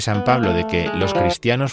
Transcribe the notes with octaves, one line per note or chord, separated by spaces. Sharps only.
B3
A#3
A3
G#3
G3
F3